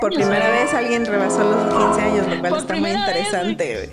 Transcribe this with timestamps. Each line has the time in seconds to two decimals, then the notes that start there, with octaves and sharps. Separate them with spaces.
0.20 D3 F4 D5
1.12 F2 G#2 E4